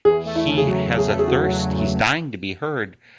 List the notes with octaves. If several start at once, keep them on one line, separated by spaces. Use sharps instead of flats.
E2 G#4
A3
E4
C#3
G#4
F#3 F#4
E2
G#4
A3
G#4
C#3 F#4
F#3
E2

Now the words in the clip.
he has a thirst. He's dying to be heard,